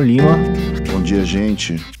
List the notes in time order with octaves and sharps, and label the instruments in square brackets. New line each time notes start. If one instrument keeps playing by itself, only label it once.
[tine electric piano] C2 A#3 A6 [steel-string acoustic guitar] D#3 F3 F#3 [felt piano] G4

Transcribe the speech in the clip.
Lima. Bom dia, gente.